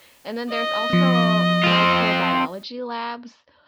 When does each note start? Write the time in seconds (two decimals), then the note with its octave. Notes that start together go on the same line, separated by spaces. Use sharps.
0.50 D#5
0.90 F3 B3
1.64 C4 F4